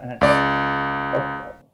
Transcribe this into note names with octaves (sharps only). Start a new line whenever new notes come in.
C#2 D5